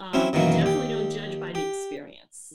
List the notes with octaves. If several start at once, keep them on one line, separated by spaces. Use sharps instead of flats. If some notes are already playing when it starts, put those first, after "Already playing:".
F#3 C4 C#4 E4
F#2 B2 D#3 E3 F#3 A#3
D#2 G4
G4